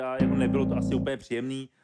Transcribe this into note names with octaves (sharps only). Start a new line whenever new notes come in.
A1 G3 C4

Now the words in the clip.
a jako nebylo to asi úplně příjemný.